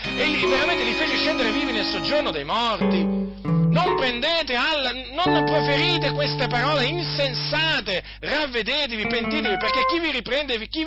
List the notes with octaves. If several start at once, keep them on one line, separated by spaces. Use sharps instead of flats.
C2 C3 D#5
C#4 E4 F#4 C#6
G3 G#4 A4 B4 C#5
D3 E3
F#4 G#4 A4 A#5 C6
D3 A5
A#3
A3
F#5
C5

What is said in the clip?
E li, veramente li fece scendere vivi nel soggiorno dei morti. Non prendete alla, non proferite queste parole insensate, ravvedetevi, pentitevi, perché chi vi riprende, chi